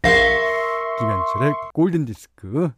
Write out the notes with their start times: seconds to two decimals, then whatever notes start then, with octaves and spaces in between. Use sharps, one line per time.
0.04 A#1 A#4 E5 F5 C6 C#6 A#6